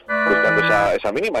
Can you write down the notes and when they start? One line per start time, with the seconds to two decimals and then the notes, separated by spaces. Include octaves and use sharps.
0.09 A3 B4 D5
0.26 E3
0.44 E3
0.61 E4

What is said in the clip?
buscando esa, esa mínima.